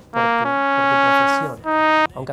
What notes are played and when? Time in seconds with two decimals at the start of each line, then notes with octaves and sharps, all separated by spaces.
0.15 A#3
0.45 C#4
1.67 D#4